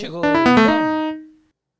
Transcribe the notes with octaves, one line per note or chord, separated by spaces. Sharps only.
D4
E4
B3
A3
D#4